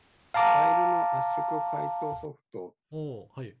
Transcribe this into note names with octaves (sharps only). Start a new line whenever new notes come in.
F5 A5 A#5 D6